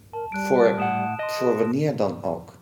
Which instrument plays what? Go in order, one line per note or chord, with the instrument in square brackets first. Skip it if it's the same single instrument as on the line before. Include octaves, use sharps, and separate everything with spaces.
[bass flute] A#4 [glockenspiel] A5
[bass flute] G3 [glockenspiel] A5 F#6 D7
[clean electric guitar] A2 F#5 [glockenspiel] D#6 E7
[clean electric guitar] D#5 [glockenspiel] C6 D#6 A#6
[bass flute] G#4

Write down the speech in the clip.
voor, voor wanneer dan ook.